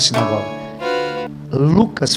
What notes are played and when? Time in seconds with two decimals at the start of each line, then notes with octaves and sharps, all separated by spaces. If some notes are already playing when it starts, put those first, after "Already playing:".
0.14 A3 D4 E4 C#5 G#5
0.80 F4 F#4 B4 C5 F6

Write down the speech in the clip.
sinagoga. Lucas